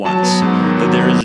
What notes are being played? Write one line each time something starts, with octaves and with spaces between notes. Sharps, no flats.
F#3 A5
B3
G#2
D#3
F#3
B3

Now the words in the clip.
ones, that there is